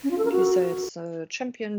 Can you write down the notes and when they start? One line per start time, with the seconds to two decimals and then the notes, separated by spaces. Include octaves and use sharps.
0.04 C#4
0.11 F4
0.18 A4
0.25 A#4
0.32 F#4